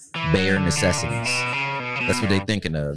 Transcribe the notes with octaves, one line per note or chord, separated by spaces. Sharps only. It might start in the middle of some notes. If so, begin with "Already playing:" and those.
E3
F#3
D3
D3
A#2
B2
C#3
B2
C#3
B2
G2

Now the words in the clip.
bare necessities. That's what they thinking of.